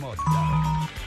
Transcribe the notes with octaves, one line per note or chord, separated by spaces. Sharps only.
C#6
D#3 B5
D#3
A#5